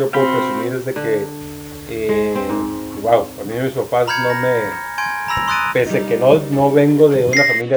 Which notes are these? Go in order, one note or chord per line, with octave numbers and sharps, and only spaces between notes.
C4 F#4 F5 G5 B5
D3
G#3
C4
G#2
A#5 B5 F6 G6 G#6 C#7
A#6
G#5 C6 G6 G#6 D7
A#5 B5 E6 A#6 F7
C6 D#6 F#6 A6 D7 D#7
G3 D#4
A#6 C7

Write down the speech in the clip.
yo puedo presumir es de que, eh, wow, a mí mis papás no me, pese que no, no vengo de una familia